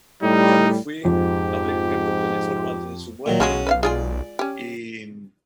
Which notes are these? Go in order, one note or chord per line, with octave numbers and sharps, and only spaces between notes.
A2 G3 D#4
F2 G#2 G4
A#2 D#3 F#3
B1 C#3 F#3 G#3 C#4 F#4 D#6
B4 E5 F5
G#3 F4 G#4 D5
C#4 G4